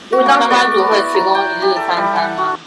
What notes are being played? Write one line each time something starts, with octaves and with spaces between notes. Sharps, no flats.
F#4
A#3
D5
B3
E4
A#5
G5
G4
A4
G3
F#5
F#4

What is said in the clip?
因为当沙发主会提供一日三餐吗？